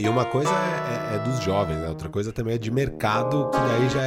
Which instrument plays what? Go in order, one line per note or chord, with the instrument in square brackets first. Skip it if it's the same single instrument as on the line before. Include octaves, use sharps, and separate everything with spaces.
[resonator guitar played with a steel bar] F4 [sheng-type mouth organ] A#4
[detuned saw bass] D#3 [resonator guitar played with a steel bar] F#3 [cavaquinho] A4 B4 D5 [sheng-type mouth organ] E5
[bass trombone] D#2
[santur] G#3 D4 [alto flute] C5
[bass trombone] D2 [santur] G#3 G4 C#5 [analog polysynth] C#4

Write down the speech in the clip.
e uma coisa é, é- é dos jovens, né? Outra coisa também é de mercado, que daí já